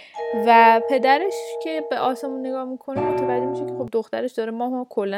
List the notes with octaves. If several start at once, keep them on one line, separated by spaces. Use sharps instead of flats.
A#4 D#5 E5 G#5 A5
B2 E4 D5 F5 A5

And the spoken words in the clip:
و پدرش که به آسمون نگاه می‌کنه متوجه میشه که خب دخترش داره ماهو کلا